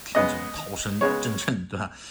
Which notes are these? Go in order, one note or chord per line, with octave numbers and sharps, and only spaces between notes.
C#3 G#3 B3 D#5
C#3 G#3 B3 C#5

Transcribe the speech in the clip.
听这种涛声阵阵，对吧？